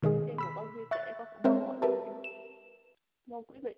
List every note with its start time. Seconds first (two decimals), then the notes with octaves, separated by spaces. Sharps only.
0.02 B2 D#3 G#3 G#4
0.38 B5 E6 B6
0.91 E5 C#6 F#6 A6
1.44 G#3 C4 A#4 C5 C#5 E5
1.82 G4 A#4 B4 E5 A5
2.24 E7